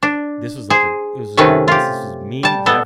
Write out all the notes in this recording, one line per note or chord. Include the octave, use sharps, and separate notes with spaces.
D4
G#4 C5
C3 D#3 A3 C#4 B4
F4 G4
G3 A5
B3 A4